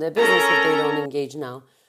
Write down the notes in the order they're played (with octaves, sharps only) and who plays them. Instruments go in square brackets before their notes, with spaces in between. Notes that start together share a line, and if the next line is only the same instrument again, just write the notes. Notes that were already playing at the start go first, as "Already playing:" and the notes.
[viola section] C#4 A4 A#4 A#5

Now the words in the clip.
their business if they don't engage now.